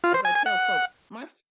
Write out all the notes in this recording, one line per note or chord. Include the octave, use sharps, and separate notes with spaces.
F4
C5
G#5
G#5
F#5